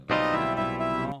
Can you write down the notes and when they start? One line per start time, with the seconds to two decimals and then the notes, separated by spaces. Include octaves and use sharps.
0.10 B1 B2 G3 C4 D#4 F4 D#5
0.33 E4 E5
0.57 E4 E5
0.79 E4 E5